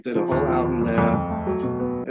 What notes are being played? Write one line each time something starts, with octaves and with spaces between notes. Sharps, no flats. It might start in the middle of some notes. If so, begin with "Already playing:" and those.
F3
D#2
F3
D#2
F2
F2
F2
A3
F#3
B2
B3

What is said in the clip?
did a whole album there. It